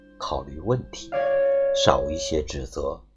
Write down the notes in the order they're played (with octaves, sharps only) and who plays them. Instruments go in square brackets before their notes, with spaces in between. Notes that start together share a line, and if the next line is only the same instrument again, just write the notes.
[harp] C#5 D5 F5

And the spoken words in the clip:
考虑问题，少一些指责，